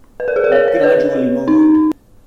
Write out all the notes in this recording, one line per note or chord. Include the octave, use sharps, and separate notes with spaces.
B4
A#4
G#4
A#4
C#5
C#5
B4
D#4